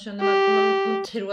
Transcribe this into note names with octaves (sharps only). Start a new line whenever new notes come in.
G4